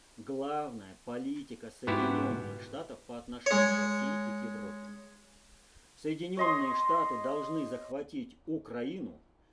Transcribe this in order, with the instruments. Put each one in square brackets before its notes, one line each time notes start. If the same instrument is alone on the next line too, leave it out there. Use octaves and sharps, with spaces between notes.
[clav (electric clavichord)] G#2 B3 E4 F#4 G4
[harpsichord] G#3 C#5
[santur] C#5 D#5 C6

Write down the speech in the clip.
Главная политика Соединенных Штатов по отношению к России и к Европе. Соединенные Штаты должны захватить Украину